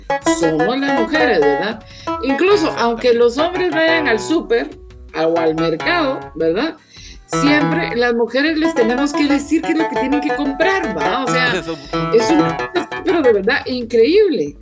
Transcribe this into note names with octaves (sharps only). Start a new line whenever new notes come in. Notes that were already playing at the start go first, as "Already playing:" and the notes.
C#4
E4
C#4
B3
C#4
E4
C#4
B3
C#4
E4
C#4
C#3
B2
C#3
C#3
B2
B2
E3
C#3
E3
C#3
E3
E4
C#4
E4
B3
C#4
E4
C#4
F#3
A3
A3
B3
B3
A3
A3
A3
A3
F#3
E3
E3
A3
F#3
E3
C#3
B2
A2
B2
C#3
C#4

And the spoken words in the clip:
somos las mujeres, ¿verdad? Incluso aunque los hombres vayan al súper o al mercado, ¿verdad? Siempre las mujeres les tenemos que decir qué es lo que tienen que comprar, ¿va? O sea, es una pero de verdad increíble.